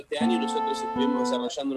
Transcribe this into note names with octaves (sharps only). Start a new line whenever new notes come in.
A#3 C4 A4 F#5 A5
B3 B4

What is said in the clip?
este año nosotros estuvimos desarrollando